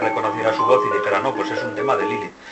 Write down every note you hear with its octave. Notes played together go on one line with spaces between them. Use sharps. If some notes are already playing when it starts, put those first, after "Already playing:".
D#4 G5
D#4 C#6
D#4 D#6
C6
G#4 C#6
C5
D#4
D#4
C5
G#4
D#4